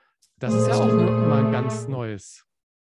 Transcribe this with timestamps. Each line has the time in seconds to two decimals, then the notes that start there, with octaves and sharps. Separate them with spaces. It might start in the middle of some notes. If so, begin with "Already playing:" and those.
0.47 A#2 A3 G#4 C5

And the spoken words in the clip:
Das ist ja das auch mal ein ganz neues